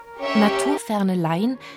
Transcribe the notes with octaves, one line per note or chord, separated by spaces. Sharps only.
C#4 G4 C#5 E5